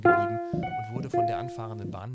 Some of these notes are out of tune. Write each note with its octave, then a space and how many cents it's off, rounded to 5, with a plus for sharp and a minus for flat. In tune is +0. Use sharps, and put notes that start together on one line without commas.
F4 -20
F#5 +5
F4 -10